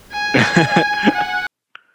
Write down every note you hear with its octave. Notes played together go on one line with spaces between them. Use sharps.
G#5
F#5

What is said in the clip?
Yo